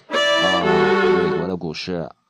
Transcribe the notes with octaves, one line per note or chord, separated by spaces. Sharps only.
E4 D5
G3 F#4 A4